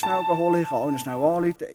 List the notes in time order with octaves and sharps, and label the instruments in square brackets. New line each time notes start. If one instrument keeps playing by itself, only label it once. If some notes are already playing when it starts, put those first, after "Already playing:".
[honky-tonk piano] A5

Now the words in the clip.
schnell holen, ich kann allen schnell anrufen,